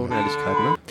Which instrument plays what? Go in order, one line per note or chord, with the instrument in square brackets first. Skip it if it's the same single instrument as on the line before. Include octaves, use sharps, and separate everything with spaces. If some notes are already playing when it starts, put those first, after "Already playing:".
[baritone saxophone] D3 [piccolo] A5
[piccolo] B5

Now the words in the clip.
Unehrlichkeit, ne?